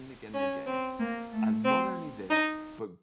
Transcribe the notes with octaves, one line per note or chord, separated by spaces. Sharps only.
C#4
C4
A#3
A3
C4
D#4